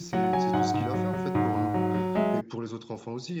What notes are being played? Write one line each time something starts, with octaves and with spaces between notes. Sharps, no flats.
F#3 F#5
F#5
F#3 G#5
G#2 F#5
G#2
F#3
F#3
G#2
G#2
F#3
F#3
G#3 E5